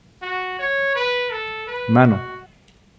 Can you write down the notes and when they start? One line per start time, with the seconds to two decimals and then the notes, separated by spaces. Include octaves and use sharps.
0.22 F#4
0.59 C#5
0.95 B4
1.31 A4
1.67 B4
2.04 F#4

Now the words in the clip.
Hermano,